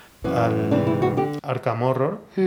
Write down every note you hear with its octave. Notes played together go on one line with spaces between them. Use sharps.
F#2 E3
D2 C3 E3 D4
E4
F#4
D3 G4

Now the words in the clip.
al Arkham Horror